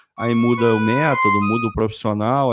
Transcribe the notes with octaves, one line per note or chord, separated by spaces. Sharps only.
C#6
B4
C6
D#6